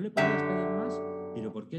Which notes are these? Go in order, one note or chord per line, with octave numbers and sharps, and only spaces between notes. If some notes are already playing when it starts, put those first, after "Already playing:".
F#2 D3 G4 E5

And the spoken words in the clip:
le podías pedir más, pero porque